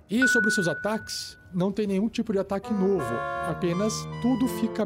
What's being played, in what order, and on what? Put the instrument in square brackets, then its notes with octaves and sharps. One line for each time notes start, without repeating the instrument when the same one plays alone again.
[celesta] F#6
[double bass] A#3 [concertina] B3
[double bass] D2 [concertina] F4 C#5
[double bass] D#2
[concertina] C6 D6
B5
[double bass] F3 A3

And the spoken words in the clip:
E sobre os seus ataques, não tem nenhum tipo de ataque novo, apenas tudo fica